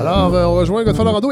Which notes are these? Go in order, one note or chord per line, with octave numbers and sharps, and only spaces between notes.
D#2 F3 B3 C#4
A#1
A1 D3
F#2 F3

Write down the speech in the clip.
Alors, euh, on rejoint Godfrey Lorando.